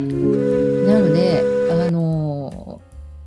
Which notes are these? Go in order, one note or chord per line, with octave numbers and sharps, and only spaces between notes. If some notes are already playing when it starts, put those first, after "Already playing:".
Already playing: C#3
F4
G#3 C#4
B4
C#3
G#3 C#4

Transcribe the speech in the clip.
なので、あのー